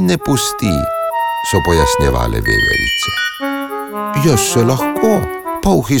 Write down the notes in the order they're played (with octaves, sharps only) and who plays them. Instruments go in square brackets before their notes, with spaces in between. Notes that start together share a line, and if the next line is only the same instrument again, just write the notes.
[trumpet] G#4
E5
A#5
B4
[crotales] A#6
G7
D7
F#7
D#6
F#6
[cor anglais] C#4
G#4
G#3
G4
F3
D4
F#4
E4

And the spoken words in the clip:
ne pusti so pojasnjevale veverice. Jaz se lahko, polhi